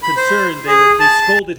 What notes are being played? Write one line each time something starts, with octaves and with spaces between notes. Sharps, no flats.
B5
C5
G#4
A5